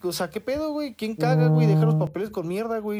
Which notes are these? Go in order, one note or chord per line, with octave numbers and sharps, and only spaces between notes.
D#3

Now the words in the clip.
O sea, ¿qué pedo, güey? ¿Quién caga, güey? Deja los papeles con mierda, güey.